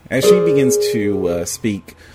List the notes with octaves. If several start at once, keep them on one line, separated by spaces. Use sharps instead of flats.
G#4 A#4 C5 D5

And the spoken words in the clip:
As she begins to uh, speak,